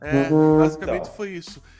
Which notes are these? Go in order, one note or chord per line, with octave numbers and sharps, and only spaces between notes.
C#3
D#3